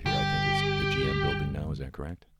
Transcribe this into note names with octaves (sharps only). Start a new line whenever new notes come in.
G1 G4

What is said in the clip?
here. I think it's the GM building now. Is that correct?